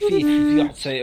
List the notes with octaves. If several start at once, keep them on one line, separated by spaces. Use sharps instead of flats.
G#4
G4
D4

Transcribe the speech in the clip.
في في واحد ساي...